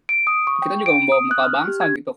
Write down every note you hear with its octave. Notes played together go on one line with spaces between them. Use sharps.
D7
D#6
C#6
G5
D7
D#6
F#6
F6
G4
G#6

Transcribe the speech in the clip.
kita juga membawa muka bangsa gitu.